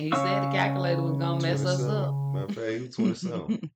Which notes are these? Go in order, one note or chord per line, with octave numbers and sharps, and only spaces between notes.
C#3 C#4 F5 C#6 E6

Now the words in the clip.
He said the calculator was gonna mess us up. Matter of fact, he was twenty seven.